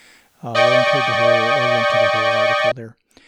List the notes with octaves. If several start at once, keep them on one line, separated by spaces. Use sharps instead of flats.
D5 D#5 G5 C#6